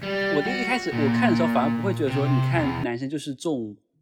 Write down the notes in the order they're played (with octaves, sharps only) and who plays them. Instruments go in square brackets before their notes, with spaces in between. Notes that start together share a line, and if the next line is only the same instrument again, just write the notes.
[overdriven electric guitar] G3
F#4
A#2
C3
E2